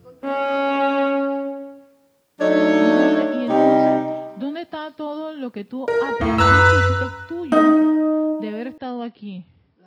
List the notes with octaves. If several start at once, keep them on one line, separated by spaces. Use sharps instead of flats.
C#4
F#3 A3 D4 D#4 C#5
C3 G3 D#4
A#4
D#2 A2
F#2 B4 A#5 E6 F#6
D#4